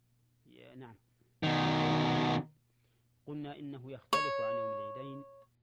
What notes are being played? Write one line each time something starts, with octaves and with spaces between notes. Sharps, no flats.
B2 D#3
C#5